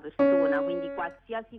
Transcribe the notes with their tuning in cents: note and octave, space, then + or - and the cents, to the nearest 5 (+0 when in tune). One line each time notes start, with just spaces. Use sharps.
C#4 +10